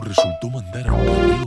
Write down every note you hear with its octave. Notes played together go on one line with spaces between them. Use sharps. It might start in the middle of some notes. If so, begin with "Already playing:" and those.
E5
A#1 D#2 G3 F4